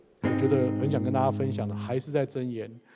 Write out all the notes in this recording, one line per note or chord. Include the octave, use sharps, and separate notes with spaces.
G#2 G#3 C4 D#4